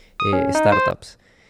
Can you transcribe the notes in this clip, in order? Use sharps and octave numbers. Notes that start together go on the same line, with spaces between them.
D#6
C#4
D#4
C5